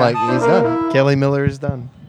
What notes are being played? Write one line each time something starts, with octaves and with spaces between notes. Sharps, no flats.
A5 D#6
D4 E4 C5
A#3 A#4
E4